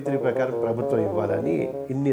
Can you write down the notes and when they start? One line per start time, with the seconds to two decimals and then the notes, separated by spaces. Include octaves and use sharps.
0.05 C#3
0.21 A#2
0.35 C3
0.51 A#2
0.82 C#3
0.97 E3
1.07 G3
1.12 F3
1.28 E3
1.43 C#3
1.58 C3
1.73 C#3